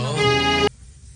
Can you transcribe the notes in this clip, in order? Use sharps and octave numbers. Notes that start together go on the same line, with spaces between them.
E2 C#3 E3 G3 G#4